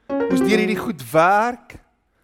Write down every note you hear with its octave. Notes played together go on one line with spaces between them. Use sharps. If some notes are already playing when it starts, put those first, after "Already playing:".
C#4
A#4
C4
G4
F#3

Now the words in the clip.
moes deur hierdie goed werk